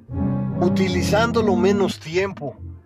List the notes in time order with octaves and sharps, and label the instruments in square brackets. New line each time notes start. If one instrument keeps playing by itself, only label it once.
[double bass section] F1 E2 C3 G3 C#4
G#2 E3 G3 C#4
F1 F2 E3 G3
G2 G3 A#3